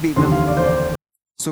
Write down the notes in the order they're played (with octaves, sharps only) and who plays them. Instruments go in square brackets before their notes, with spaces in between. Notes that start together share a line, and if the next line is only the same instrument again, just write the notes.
[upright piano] F1 D#2 D3 C6
F5
D5
C5
D5